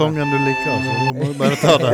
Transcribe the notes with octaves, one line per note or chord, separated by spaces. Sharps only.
C3 A5